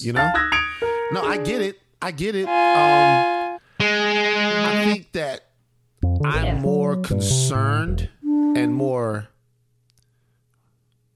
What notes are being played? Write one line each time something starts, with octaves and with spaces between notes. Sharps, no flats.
F5 A5 F6 A6
D#6 E6 F#6 G#6 A#6
D#6 G#6 C#7 D7 F7
A#4
D4 G#4
F4 G#5
G#3
F2
D3
A1
F#3
G2
C3
A2
E1
D4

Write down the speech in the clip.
You know. No, I get it. I get it. Um, I think that I'm Mm-hmm. Yeah. more concerned and more.